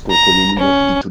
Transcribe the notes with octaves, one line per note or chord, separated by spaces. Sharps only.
A#5
C#4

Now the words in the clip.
qu'on connaît nous dans la vie de tous